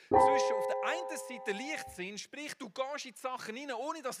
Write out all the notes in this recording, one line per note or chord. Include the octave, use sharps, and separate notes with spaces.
G#4 C5 G5 A5 B5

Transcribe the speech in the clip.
zwischen auf der einen Seite Leichtsinn, sprich du gehst in die Sachen rein, ohne dass